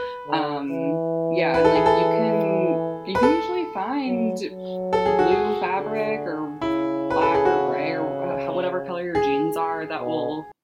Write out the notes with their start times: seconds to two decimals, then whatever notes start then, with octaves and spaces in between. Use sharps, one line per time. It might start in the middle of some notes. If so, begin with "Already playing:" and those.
Already playing: B4
0.27 D3
0.69 E3
1.54 B4
1.65 A4
1.75 G#4
1.86 A4
3.15 B4
3.23 A4
4.07 F#3
4.50 F#3
4.93 A4
5.06 G#4
5.19 F#4
5.31 G#4
5.76 D3
6.61 C#3 E4
7.11 B4
7.22 A4
7.34 G#4
7.45 F#4
9.15 G#4
9.99 B2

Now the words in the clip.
Um, yeah, and like you can you can usually find blue fabric or black or gray or uh, whatever color your jeans are that will